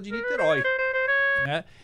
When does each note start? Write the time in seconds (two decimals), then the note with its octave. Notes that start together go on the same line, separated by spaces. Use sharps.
0.11 A#4
0.24 B4
0.37 C5
0.50 C#5
0.64 C5
0.78 C5
0.93 C5
1.08 C#5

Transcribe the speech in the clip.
de Niterói. Né?